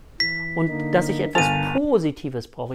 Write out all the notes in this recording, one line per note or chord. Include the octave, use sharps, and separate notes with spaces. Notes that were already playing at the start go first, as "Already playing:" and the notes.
E3 B6
D3 A#3 D#4
G1 D3 A#4 G#5 A5 A6 D#7 F7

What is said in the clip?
und dass ich etwas Positives brauche.